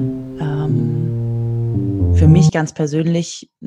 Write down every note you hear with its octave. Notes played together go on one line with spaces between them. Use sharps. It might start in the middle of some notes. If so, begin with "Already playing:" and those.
Already playing: C3
A#2
G2
F2
D#3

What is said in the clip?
ähm, für mich ganz persönlich